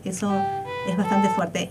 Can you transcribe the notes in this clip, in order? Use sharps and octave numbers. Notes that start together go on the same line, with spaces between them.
G4
B4
A4